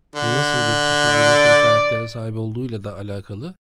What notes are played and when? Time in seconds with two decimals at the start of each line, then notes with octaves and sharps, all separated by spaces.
0.15 D3
1.07 D5